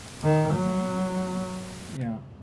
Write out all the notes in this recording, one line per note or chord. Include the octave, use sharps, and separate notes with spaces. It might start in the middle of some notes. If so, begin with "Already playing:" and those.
D#3
F#3